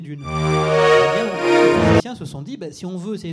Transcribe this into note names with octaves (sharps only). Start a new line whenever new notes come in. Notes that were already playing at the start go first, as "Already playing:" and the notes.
D#2 D6
F#4 A#4 C#5 D#5
D#7
C#3 D#4 F4 A#4 D7 D#7
E2 G#2 E3 A3 D#4